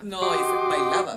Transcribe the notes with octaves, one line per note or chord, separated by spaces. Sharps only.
F#4 G4 D#5 C6 D6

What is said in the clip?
No, y bailaba.